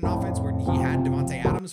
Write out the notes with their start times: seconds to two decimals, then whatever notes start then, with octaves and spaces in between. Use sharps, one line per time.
0.03 F2 A2
0.67 F#1 C3 F3 C4
1.45 D#2 A#2 D3 F#3